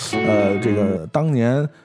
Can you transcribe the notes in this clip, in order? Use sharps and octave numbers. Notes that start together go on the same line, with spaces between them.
A2 F#4
G#2
D#4
G#3
G#2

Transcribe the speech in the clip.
呃，这个当年。